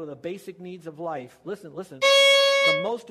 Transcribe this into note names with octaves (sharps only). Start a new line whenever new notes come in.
C#5 C#6